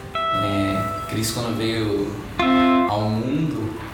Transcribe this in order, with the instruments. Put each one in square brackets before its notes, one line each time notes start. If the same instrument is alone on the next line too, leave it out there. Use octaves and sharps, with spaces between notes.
[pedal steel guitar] E5
[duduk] C4 [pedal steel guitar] F4 E5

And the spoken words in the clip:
É, Cristo quando veio ao mundo,